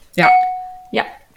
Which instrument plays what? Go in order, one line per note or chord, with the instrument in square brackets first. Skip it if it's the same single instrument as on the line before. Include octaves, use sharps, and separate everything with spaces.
[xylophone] F#5